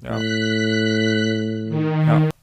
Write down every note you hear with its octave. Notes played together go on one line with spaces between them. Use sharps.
A2 F#6 B6
D#3